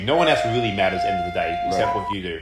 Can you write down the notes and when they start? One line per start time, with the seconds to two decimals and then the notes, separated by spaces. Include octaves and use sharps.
0.14 D#5
0.35 F5
1.83 B5